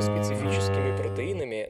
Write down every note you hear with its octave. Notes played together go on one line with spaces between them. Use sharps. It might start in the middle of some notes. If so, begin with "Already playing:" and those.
Already playing: G#2
G2